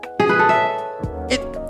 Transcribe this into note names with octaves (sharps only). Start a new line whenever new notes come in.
G#4
B4
A4
E5